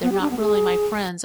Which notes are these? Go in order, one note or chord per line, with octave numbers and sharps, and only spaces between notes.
B3
G4
D4
B3
G#4